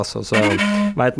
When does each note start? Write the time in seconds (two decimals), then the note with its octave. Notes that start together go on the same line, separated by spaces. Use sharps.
0.34 G#3
0.42 D#4
0.50 E4
0.58 G#3